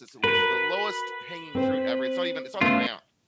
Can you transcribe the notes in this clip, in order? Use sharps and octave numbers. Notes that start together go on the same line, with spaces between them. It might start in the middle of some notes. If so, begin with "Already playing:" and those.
F#4 A#4 B4
C4 C5
A3 B3 C#4 F4